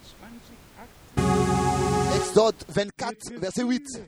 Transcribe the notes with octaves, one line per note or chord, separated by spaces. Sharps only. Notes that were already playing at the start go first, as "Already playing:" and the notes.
C#2 F#2 C3 F#3 F#4 G#4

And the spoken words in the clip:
24, 8 Bezug genommen. Exode 24, verset 8,